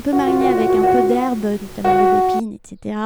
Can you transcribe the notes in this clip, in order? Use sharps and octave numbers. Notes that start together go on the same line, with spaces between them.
F#4
F4
F#4
F#4
F#4
F#4
F#4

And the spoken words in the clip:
peu marinés avec un peu d'herbe, notamment l'aubépine, etc.